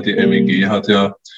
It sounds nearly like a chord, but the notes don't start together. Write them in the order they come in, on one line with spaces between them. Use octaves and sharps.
A#3 G3 C3